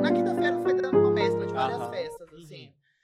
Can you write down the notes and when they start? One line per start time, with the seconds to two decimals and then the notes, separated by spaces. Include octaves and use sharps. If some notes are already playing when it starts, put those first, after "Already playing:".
Already playing: A#2 G3 B3 D4
0.10 F4
0.37 F4
0.65 F#4
0.93 G#2 F3 G#3 G#4
1.20 A#4